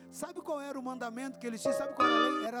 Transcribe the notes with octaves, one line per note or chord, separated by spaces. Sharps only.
C#5 D#5
D#4 G4 D5 D#6 F6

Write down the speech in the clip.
sabe qual era o mandamento que eles tinham? Sabe qual era a lei? Era